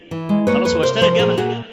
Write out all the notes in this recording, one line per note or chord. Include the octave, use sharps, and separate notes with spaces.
E3
G#3
A#3 B4 C#5
F2 B4 C#5
C3 A#4 C5
F3 A#4 C5
A#2 G#4 A#4
A#2 F#4 G#4